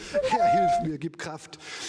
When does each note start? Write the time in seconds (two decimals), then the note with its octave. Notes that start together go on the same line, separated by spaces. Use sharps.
0.14 D5
0.22 C5
0.31 A5
0.39 F5